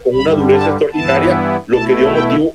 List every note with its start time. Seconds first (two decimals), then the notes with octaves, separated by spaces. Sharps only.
0.13 G2 D3 G3 B5
0.54 A5
0.92 G2 E3 B3 E4 A5
1.72 B2 A3 E4 A5
2.12 G5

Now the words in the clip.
con una dureza extraordinaria, lo que dio motivo